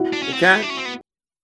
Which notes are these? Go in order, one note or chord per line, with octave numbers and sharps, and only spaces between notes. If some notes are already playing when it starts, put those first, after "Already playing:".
Already playing: E4 F#4
D4
C#4
C4
B3
D4
C#4
C4
B3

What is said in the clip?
You can.